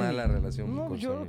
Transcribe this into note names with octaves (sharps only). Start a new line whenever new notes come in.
C3 A3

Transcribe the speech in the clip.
mala relación No, con yo Sony.